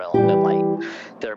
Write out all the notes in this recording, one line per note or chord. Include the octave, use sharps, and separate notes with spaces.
E3 G3 G4